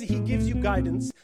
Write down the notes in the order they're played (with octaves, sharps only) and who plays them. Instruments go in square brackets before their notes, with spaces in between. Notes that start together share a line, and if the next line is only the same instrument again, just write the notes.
[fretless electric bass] A2 G#3
C2 A3
C2 B3
A#2 C4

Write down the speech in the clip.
he gives you guidance,